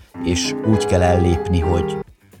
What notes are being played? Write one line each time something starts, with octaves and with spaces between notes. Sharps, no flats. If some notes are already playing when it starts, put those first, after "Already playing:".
F2
D3 G#3
B4
G#2 G#4
G3 G4
D#2 G#4
D#3 G3 G4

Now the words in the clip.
és úgy kell ellépni, hogy